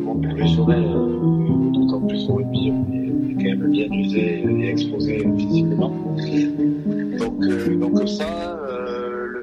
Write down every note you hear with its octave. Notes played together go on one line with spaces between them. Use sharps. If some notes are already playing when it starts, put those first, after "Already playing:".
Already playing: C#3 F3
D#2
E2
F3
B3
E3
C3
C4
G#3
B2
C3
C3
D3
G3
D3
G3
F3
A#2
D3
D2
G#2
E3
F#3
D#3
D3
D3
G#3
B3
G2
F3
G#3